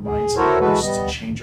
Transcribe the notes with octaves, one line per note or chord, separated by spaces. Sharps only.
G#4
E4 F#4 A4 A#4 C5 C#5
E3 G#3 F#4 A4 B4
G3 B3 D#5